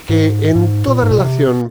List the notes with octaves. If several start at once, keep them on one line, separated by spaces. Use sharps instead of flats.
G#2
G#2
A#2
G#2
A#2
C3